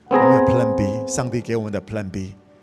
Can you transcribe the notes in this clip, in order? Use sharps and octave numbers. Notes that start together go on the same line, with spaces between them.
B3 C4 G#4 A#5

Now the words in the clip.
我们有 plan B，上帝给我们的 plan B，